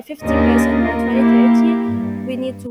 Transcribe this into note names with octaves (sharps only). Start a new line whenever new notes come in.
D#2 C#4 D4 A#4 D#5
A#3 F4 A#4
A#3 E4 G4
G2